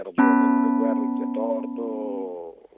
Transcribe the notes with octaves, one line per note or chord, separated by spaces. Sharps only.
B3 C#4 A5 B5